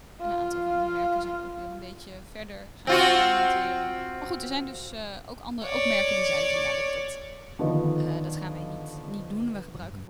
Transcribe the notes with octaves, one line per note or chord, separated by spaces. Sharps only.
F4 F5
C4 F4 F#4
C#5 D5
D3 D#3 F3 B3 D#4